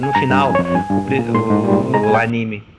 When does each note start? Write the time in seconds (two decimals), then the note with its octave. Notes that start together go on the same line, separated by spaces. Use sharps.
0.03 G#5
0.15 G2 A#5
0.29 G2
0.45 F2 G#5
0.55 C#5
0.59 F2
0.65 C#5
0.75 G2 G#5
0.89 G2
1.05 A#2
1.19 A#2
1.35 G#2 C6
1.50 G#2
1.64 G3
1.80 C3
1.94 G#3 A#5
2.03 G#5
2.09 A#2
2.14 G5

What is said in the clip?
No final, o, o anime